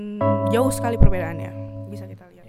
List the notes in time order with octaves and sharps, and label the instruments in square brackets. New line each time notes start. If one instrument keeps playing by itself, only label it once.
[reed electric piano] G#2 C#4 C#5 E5 B5